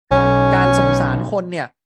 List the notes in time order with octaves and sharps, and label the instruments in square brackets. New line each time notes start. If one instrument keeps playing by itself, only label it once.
[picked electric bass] B1 [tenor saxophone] C#4